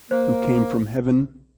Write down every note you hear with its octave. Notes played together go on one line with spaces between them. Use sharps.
A#3 C5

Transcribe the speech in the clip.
who came from heaven